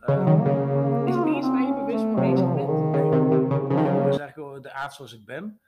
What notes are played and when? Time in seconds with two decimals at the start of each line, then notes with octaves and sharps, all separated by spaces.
0.08 C#3
0.15 F#3
0.27 D#3
0.40 A#3
0.46 C#3
1.08 F#4
1.16 F4
1.24 D#4
1.33 C#4
1.41 C4
1.66 C#4
1.92 A3
2.17 C3 F#3
2.26 F3
2.35 F#3
2.43 F3
2.57 C#3
2.69 D#3
2.94 C#3
3.12 C3
3.31 C3
3.51 C#3
3.70 C#3 F3
3.77 D#3
3.85 C#3 F#3
4.00 A#3